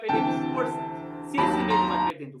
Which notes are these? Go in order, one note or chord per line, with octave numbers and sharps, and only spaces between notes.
D2 C3 E3 G5 A5
D#2 D#3 F#3 A5 B5
A#5 C6